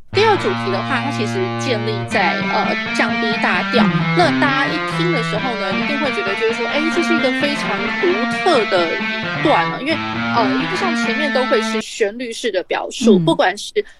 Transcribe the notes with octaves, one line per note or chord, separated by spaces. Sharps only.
A2
A#2
A3
G3
G3
A3
A#3
A#3
A3
G3
F3
F3
E3
C3
D3
F3
E3
G3
A#3
A3
A#3
A3
A#3
C4
A#3
C4
A#3
C4
A3
F3
G3
A#3
A3
C4
A#3
A#3
A3
A3
A3
F3
D3
E3
A2
A#2
C3
E3
A3
A#3
A3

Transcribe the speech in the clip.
第二主题的话，它其实建立在呃降 B 大调。嗯、那大家一听的时候呢，一定会觉得就是说，哎，这是一个非常独特的一段啊，因为呃，因为像前面都会是旋律式的表述，嗯、不管是。